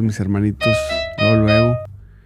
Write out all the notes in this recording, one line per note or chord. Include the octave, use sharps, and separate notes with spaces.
D#5
E5
D#5
D#5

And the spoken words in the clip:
mis hermanitos luego, luego.